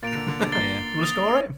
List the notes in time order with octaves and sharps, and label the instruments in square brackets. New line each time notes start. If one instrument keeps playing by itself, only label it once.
[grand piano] A#2 A#3 [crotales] A6 D7 F7
[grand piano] D3 D4
D3 D4
D3 D4
[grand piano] A#2 A#3 [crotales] A6 C7 G7
[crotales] D#6 A#6 F7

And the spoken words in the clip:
Yeah. Do you want to score it?